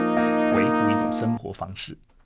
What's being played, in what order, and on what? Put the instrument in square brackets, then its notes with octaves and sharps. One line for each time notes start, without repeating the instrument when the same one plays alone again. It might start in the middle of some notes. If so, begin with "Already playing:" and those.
Already playing: [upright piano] F3 A#3 [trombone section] D#4
[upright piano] A#3
A#3